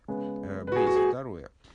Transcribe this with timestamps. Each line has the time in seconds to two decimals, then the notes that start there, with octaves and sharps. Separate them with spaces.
0.08 C#3 G#3 B3
0.67 B4
0.72 F#4
0.76 G#4
0.86 F#4
0.96 G#4